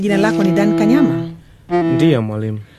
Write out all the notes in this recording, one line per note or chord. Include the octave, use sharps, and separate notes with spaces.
E3
F3
E3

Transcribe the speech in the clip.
jina lako ni Dan Kanyama Ndiyo mwalimu,